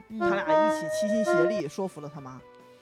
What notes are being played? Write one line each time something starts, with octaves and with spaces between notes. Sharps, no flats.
F4 D5
D#4 D#5
F4